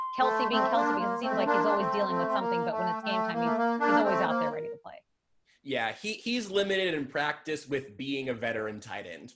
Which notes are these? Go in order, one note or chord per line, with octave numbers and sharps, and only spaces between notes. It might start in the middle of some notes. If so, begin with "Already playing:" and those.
Already playing: C6
A3
A3 C4
C4
A#3 D4
A#3
A3 C4
A#3 D4 C6
D4
A3 C4
A3 C4
C4 C6
A#3 A#5
A3 A5
A3 G5
A#3
A3
A#3
A#3 D4
A3 C4
A#3 C5
A#4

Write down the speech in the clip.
Kelce being Kelce? Because it seems like he's always dealing with something, but when it's game time, he's he's always out there ready to play. Yeah, he he's limited in practice with being a veteran tight end.